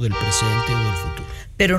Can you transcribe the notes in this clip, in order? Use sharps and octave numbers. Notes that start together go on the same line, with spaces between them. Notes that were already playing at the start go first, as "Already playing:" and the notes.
G4 A#4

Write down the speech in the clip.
del presente o del futuro. Pero